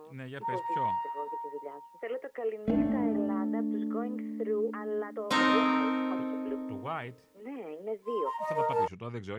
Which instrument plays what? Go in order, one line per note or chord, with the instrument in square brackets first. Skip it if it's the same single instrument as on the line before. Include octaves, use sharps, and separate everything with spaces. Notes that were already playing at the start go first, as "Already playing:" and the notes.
[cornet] A#5
[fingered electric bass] A3 C4 D4
[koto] C4 D#4 A4 A#4
[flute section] C6
A#5
D#5
A#4
A5